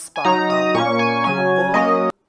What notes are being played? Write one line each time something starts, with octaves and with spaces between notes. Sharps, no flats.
G#5
F#3 D#4 A#5
D#6
A#2 A#3 C#4 C#6
G#5
C#3 F#3 C#4 G#5
F#3 A#3 C#4 D#5